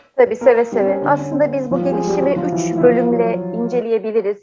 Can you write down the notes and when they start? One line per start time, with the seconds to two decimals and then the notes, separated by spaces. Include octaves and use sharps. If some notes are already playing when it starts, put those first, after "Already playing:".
0.30 B4
0.41 A#3 A#4
0.72 G3 G4
0.80 C4
0.86 C#4
1.02 D3 D4
1.17 C#4
1.31 C4
1.71 F3 F4
1.81 G3 G4
1.92 G#3 G#4
2.07 G3 G4
2.21 F#3 F#4
2.32 F#4
2.36 F3 F4
2.52 E3 E4
2.77 E4
2.81 F3 F4
3.11 F#3 F#4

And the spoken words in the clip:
Tabii seve seve. Aslında biz bu gelişimi üç bölümle inceleyebiliriz.